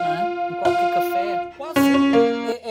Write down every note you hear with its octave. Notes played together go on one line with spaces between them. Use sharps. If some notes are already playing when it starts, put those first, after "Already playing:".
Already playing: F4
F4
C#4
C#4
A#3